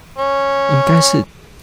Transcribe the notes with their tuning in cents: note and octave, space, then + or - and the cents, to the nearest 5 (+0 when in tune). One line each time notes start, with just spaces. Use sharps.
C#4 -5